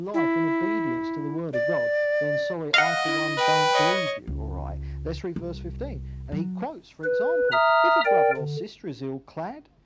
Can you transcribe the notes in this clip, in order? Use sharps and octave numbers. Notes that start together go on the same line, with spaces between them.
E4
D5
D#5 F5 F#5
E4
B4 G5
C#5 D#5
C#2
C2
F#3
B4
E5 A#5 D#6 F6
A#4 D5 G5
D3